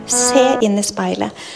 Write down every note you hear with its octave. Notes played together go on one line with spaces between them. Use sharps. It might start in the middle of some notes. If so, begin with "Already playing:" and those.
Already playing: A2 E3 A3 C#4 F#4
B3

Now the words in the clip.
Se inn i speilet.